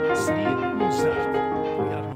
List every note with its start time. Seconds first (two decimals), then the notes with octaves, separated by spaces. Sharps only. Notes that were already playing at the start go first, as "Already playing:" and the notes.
Already playing: F2 D#3 A#4
0.09 F4
0.18 G#2
0.27 D#4
0.45 C3 F4
0.62 F4
0.71 F2
0.80 G#4
0.98 D#3 A#4
1.09 A#4
1.16 G#4
1.25 F2
1.34 G#4
1.52 D#3
1.79 G#2